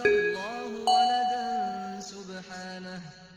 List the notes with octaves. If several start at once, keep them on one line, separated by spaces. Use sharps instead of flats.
G#4
F#5